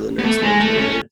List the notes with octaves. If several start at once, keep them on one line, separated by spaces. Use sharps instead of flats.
B3
A3
G#3
A3
C#4